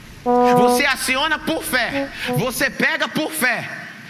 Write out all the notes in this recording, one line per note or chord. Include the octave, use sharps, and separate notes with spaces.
B3
C#4
B3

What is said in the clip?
Você aciona por fé. Você pega por fé.